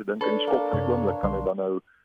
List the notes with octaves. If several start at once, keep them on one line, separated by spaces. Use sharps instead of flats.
D4 A4 B4 C#5
A#3
F#2 C3 C#5
B1 D3 G3 C6